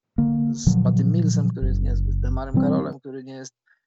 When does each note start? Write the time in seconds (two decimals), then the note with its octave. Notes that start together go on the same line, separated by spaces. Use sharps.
0.18 D3 A#3
0.66 A#2 D3 F3 F#3
1.62 F#1
2.54 B2 E3 G3 C4